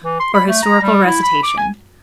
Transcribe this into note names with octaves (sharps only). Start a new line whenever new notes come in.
E3
C6
B5
A3
A#5
G3
E4
B5
D6
G#5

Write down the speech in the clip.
or historical recitation,